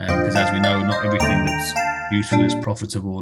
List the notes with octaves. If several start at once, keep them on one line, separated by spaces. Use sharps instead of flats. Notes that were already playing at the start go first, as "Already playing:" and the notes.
F2 D3 F3 D#5 G5
F5 A5
D5 F5
C5 D#5
D#2 D3 A3 G5 A#5
G5 A#5
F5 A5
A#2 G3 D4